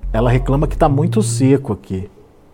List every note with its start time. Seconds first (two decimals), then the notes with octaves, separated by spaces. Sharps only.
0.03 F1
0.75 D1
0.90 A#2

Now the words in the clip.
Ela reclama que está muito seco aqui.